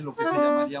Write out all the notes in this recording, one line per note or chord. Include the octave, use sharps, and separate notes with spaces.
A#4
E4
F#4
D4